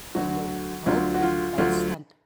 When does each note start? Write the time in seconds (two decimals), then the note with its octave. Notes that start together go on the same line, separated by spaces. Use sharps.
0.15 D2 D3 F#3 F#4
0.86 D2 D3 F#3 F4
1.14 F#4
1.22 F4
1.58 D2 D3 F#3 F4